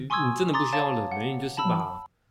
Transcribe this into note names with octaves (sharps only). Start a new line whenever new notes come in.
G#5 C6 C#6 D#6 E6 G#6
A#5 C6 D6 D#6 A6
C#5 F5 A5 A6
F#5
A5 B5 E6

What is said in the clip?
你真的不需要人，你就是把。